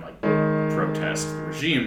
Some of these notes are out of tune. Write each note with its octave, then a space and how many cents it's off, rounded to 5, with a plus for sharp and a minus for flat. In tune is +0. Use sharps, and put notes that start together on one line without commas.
D#3 +0 G#3 +15 C#5 +35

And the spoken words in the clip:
like protest the regime.